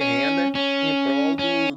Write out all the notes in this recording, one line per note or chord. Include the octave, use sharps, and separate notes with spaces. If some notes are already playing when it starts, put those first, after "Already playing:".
Already playing: C#4
C#4
C#4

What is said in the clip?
renda em prol do,